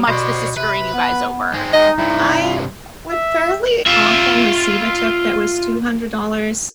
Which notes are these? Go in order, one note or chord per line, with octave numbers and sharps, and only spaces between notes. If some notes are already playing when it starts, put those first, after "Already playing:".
B2 C5 D5
C3 B4
B3
G#2 G#3 C4
D#4 D#5
G2 C3 E4
E5
F4 E5